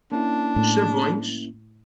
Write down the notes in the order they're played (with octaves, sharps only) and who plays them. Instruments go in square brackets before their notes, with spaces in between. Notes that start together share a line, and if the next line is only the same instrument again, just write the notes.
[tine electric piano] A#3 C#4 E4 [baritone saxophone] D4
[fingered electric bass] A2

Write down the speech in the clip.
chavões